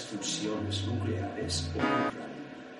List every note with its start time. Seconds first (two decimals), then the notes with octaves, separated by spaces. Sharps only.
0.21 E3 D#4
0.55 G2
1.39 F2 D3 A3
1.79 C#3 B3 D4 D#4